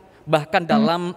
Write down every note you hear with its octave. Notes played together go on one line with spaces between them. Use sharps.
A3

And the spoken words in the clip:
bahkan dalam